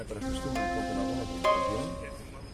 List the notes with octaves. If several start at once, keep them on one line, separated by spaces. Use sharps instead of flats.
C4
F4
C#5 D#5 C6